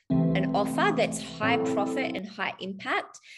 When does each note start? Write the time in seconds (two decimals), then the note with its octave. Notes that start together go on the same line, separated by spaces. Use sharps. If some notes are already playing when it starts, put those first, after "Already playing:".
0.10 C#2 C3 E3 A3 C4
1.42 A2 F#3 C4 E4 A4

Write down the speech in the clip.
an offer that's high profit and high impact